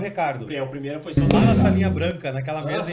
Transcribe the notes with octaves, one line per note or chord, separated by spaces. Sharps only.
C#3
G2
G#3
B2
F#2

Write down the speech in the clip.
Ricardo. É, o primeiro foi só do Lá na Ricardo. salinha branca, naquela mesa Aham.